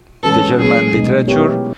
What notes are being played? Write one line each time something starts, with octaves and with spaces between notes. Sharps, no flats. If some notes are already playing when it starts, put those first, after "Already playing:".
E3 G#3 C#4 F#4 A4 B4
A#2 F#3 A3 C#4 G#4
B2 G#3 B3 D#4
B3 E4 G4 A#4 C#5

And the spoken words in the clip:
the German literature,